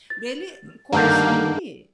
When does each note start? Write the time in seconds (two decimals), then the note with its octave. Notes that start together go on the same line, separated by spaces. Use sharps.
0.10 A6
0.92 G2 D3 D#3 A3 A#3 F#5 A5 G6